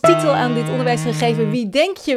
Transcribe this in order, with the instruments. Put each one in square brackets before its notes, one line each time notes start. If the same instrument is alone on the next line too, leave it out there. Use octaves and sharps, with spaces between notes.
[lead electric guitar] D#3 [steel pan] E5